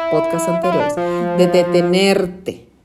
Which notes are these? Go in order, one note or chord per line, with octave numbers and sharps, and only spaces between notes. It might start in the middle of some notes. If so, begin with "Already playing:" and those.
Already playing: E4
F4
E4
D4
F3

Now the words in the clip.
podcasts anteriores, de detenerte,